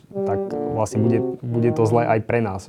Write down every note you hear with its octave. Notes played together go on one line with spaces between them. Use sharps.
G3
A#2 D3
C3 F#4
D#3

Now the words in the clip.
tak vlastne bude, bude to zlé aj pre nás.